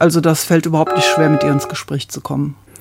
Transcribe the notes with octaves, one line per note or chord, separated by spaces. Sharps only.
F#4 G#4 D5 G#5 E6